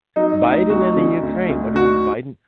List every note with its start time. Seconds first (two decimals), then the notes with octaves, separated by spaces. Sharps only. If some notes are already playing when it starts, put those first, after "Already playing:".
0.16 F#3 D#4
0.43 D2
0.70 D2 F#4
0.96 D3
1.23 D2
1.49 D2
1.75 D2 F#4